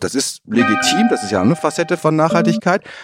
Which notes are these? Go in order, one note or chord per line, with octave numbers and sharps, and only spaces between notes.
C4 D#5 G5
F#5 F#6
A3 D5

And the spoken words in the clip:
Das ist legitim, das ist ja eine Facette von Nachhaltigkeit,